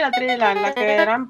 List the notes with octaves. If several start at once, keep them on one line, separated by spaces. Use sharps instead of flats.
F#5
F#5
A4
G#4
C#4
B3
C#4
E4